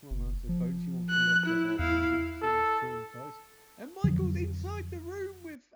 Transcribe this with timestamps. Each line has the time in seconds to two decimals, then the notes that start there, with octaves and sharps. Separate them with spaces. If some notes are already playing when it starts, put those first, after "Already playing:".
0.11 F#1
0.49 F3
1.10 F#6
1.45 E4
1.79 E2 E4 F5
2.42 A4
4.04 F2 D3 F3 F#3